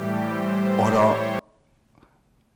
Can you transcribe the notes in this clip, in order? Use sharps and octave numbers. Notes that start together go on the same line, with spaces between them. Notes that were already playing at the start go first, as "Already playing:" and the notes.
Already playing: A2 E3 G3 G4
C5
C#5